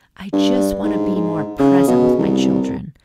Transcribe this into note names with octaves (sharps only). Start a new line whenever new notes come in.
G2
G#2
G#2
C#3
B2
C2